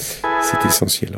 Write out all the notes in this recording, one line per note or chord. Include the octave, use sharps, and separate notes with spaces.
E4 G#4 A4 B4 G#5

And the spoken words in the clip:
c'est essentiel.